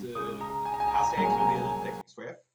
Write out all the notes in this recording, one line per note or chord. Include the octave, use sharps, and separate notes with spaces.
C#3 G#3 D#6
A#5
G#5
A#5
G#5
A#5
G#5
A#5
G#5
C#3 F#3 A#3 A#5
G#5
A#5
G#5
A#5
G#5
G#5